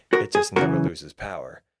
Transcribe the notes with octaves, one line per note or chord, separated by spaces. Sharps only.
F#4 A#4
G#4
F#2 C#3 E3 F#4 A#4